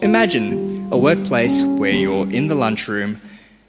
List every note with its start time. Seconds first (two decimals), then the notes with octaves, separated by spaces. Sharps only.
0.02 F4
0.49 G3
0.97 G3
1.44 C#4
1.92 G3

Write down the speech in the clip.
imagine a workplace where you're in the lunchroom